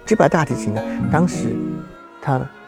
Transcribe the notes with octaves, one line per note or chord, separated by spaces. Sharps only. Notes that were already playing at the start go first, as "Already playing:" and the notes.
A#6
A3 E4
A#3 C#4 A#4 G5 G#5
B1 G2 F5
E2
A#2 D#3 F#3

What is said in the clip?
这把大提琴呢，当时。他